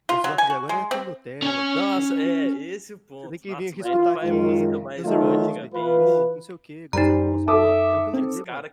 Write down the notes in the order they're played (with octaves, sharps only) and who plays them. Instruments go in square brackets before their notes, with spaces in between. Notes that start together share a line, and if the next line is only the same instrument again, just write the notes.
[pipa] F4
F#3
G#5
F#4
G#3
C4
[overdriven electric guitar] C#4 G#5
[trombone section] F4
F#2 D#3 G#3 F4
D#3 F#3 A3 D#4 F4
E3 F4 B4
[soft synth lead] F#2 [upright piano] G3 C5 [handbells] D#4 A#5
[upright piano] A4 D6 D#6 [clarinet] E5
[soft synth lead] C4